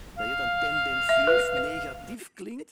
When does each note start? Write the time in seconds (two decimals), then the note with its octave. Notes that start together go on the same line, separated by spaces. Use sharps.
0.16 F5
1.09 E5
1.27 B4